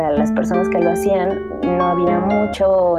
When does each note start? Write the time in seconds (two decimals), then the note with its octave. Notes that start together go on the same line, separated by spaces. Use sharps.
0.16 A3
0.54 G4
0.82 G5
1.30 F#4
1.63 C#4
1.80 C#6
2.07 G#2
2.30 F5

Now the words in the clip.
a las personas que lo hacían. No había mucho